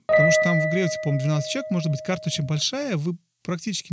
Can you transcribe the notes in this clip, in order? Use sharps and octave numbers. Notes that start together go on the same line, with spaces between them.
D#5 B6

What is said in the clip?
Потому что там в игре, типа, 12 человек, может быть, карта очень большая, вы практически